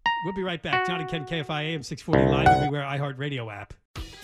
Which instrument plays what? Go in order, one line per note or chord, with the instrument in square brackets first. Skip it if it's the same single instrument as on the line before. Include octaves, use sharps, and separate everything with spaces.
[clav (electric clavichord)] A#5
F#4
C2
[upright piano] F#5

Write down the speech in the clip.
We'll be right back. John and Ken, KFI AM 640 live everywhere, iHeartRadio app.